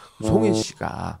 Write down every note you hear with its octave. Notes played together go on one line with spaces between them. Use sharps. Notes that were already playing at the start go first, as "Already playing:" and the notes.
A2